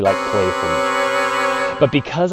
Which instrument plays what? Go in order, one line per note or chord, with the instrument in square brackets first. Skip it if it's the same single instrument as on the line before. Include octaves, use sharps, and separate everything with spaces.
[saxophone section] C3 C4 C#4 B4 C#5